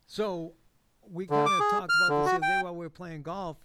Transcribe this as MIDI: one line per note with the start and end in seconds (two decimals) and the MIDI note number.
1.30 1.46 50
1.46 1.59 86
1.60 1.78 68
1.89 2.08 89
2.09 2.26 50
2.26 2.36 66
2.42 2.61 79